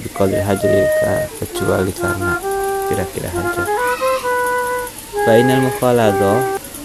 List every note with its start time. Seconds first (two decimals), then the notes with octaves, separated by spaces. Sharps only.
0.15 F5
0.31 D#5
0.46 F5
0.60 D#5
1.51 F4
1.97 F4
2.19 F4
2.42 G4
3.32 F4
3.43 F4
3.55 F4
3.66 G#4
3.77 B4
4.00 C5
4.22 B4
5.13 G#4
6.03 G4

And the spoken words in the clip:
biqadri hajati kecuali karena kira-kira hajat. Bainal mukhaladho